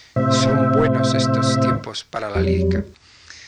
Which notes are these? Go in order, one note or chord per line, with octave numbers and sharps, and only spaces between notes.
A2 C3 C5 E5
F2 F#3 G3